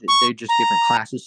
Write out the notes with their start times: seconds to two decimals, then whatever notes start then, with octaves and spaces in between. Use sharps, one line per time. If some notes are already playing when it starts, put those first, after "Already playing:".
0.08 C#6
0.49 A#5